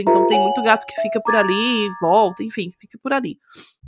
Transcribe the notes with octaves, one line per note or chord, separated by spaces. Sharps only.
F4 G4 A4 B4 E5 A#5
C#5 F#5 G#5 F#7
E5
A#5 D6 G#6 A6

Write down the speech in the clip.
Então tem muito gato que fica por ali, volta, enfim, fica por ali.